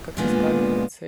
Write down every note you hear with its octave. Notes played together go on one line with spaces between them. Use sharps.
A#2 F3 G#3 B3 D4